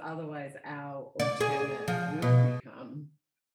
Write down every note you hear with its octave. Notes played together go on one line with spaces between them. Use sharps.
D5
G#4
F3
B2